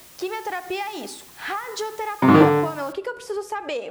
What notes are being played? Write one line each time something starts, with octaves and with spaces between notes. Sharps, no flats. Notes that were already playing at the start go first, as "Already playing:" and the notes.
C3
G#2
D#3
D3